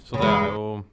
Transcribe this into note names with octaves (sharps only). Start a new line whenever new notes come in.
E2 C#3 G#3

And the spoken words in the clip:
Så det er jo